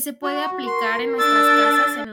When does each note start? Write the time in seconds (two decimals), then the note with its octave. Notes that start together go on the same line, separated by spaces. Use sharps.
0.23 F#4
0.67 A#4 C6
1.18 D4 E6 A6